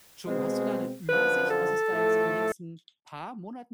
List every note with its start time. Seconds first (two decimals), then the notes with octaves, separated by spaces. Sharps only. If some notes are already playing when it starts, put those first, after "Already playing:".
0.26 B2 G#3 C4
1.09 F#2 D3 F3 B4
1.50 A4
1.92 A2 F3 A3